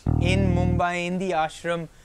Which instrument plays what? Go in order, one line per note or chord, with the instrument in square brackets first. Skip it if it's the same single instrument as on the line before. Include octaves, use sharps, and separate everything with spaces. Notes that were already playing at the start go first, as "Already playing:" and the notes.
[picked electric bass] D#1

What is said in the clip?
in Mumbai, in the ashram,